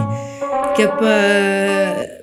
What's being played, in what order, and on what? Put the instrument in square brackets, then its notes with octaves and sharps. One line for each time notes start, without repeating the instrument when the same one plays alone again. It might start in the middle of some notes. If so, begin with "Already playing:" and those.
Already playing: [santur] C#4 C#5
C#4 C#5
C4 C5
C#4 C#5
C#4 C#5
C#4 C#5
D4 D5
D4 D5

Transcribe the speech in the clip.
Mhm. Ik heb, eh,